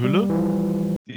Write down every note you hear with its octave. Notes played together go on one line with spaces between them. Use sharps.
G3
E3
F3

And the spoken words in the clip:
Hülle, die